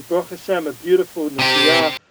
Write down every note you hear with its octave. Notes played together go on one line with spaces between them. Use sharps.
C3 G4